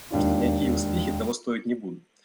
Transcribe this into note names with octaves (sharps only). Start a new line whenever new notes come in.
E1 D#2 D4 F4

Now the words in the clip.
что никакие успехи того стоить не будут.